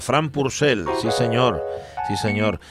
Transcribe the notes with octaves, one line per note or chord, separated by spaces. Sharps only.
E4 F#4 G4 C5 A#5 C#6
G#4 B4 C#5 D#5 F5 F#5
F#5 G#5 A5
A#3 C#7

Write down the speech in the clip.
Fran Purcell, sí señor, sí señor.